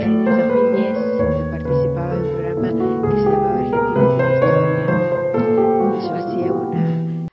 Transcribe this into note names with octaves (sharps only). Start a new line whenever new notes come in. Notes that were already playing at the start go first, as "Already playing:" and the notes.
Already playing: A2 A3 D5
A#3 C5
B4
A#3 C5
C#5
D#2 C#5
C#3 B4
F3 A4
A4
A#2 E4
F#4
C#2 G#4
G4
B2
A#4
C3 B4
C5
D#3 C#5
F3 C5
C5
A#2 A4
G4
G3 F#4
F4
B2 E4
F#4
G4
E3